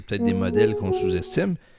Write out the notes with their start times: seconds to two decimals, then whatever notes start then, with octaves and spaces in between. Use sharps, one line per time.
0.19 A#3
0.53 G#4
0.88 F#4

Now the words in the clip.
peut-être des modèles qu'on sous-estime.